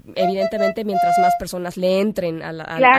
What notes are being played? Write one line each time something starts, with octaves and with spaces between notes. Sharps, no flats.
E5
F5
E5
E5
F5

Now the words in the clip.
evidentemente mientras más personas le entren al, al- Claro.